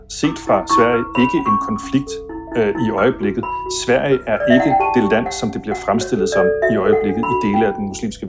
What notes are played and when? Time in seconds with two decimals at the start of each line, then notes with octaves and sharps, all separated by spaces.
0.24 E4 D6
0.47 E4
0.70 E4 C#6
0.92 B4
1.15 C#5 B5
1.38 C#4
1.46 C#6
1.61 C#4
1.76 D6
1.83 C#4
2.07 A4
2.29 E4
2.52 E4
2.75 E4
2.98 B4 D6
3.21 F#4
3.43 B4 B5
3.66 F#4
3.89 E4
4.11 B4
4.34 B4
4.40 D5
4.50 E5
4.57 E4 F#5
4.70 G5
4.80 G4 A5
5.03 G4
5.25 C#5 F#5
5.48 C#4
5.71 F#4 F#5
5.94 F#4
6.01 C#5
6.17 A4
6.32 D5
6.40 A4
6.62 F#4 E5
6.85 A4
6.93 F#5
7.09 D4
7.23 B5
7.31 F#4
7.54 E4 G5
7.76 E4